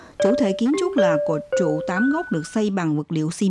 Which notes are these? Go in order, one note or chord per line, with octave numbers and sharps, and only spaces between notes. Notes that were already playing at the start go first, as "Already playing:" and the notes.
D5
G4
D5
C5
F#6